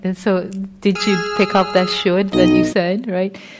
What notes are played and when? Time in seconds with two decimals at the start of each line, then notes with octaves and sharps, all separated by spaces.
0.95 G#4 E6 F6
2.33 B1 D#5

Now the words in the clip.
And so did you pick up that should that you said, right?